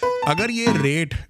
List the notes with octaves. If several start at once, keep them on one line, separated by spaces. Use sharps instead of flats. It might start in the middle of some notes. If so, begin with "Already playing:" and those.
B4
A5
E7
G#2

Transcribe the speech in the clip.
اگر یہ ریٹ